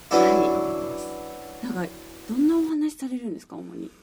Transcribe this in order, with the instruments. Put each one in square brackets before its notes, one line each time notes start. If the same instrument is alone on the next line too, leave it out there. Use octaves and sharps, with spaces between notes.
[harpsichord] E3 F#3 C#4 D4 E4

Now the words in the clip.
はい。やっております。なんかどんなお話されるんですか主に？